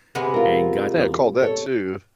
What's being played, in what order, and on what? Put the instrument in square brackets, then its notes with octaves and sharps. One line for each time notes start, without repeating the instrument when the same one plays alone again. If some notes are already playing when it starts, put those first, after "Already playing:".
[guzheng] C3 G#3 B3
[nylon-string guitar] F4 A#4
A4 C#5